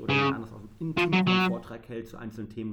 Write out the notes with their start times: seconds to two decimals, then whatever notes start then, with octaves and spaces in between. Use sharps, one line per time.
0.09 C#3
0.97 F3
1.13 F#3
1.27 F#3